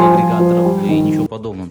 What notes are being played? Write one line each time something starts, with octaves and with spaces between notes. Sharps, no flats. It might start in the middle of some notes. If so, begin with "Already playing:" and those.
Already playing: F3 G3 G#5 C6
F3
F3
G3
D#3